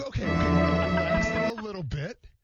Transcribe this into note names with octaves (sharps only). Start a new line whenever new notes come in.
E2 D3 F3 E5
E2 E3 A3 E5